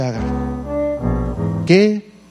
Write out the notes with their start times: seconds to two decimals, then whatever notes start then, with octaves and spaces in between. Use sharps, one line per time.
0.15 C#2 B3
0.67 D4
1.00 A#1 B2
1.36 E2 G#2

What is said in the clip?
haga? ¿Qué